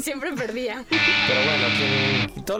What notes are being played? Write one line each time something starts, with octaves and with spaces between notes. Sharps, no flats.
G#2 D4